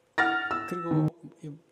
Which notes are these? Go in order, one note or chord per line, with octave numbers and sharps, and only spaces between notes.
F#5 F6 A6 A#6
E6
D#3